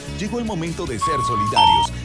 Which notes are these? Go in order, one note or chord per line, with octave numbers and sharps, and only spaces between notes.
C#6
A5 A#5 G7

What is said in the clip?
Llegó el momento de ser solidarios.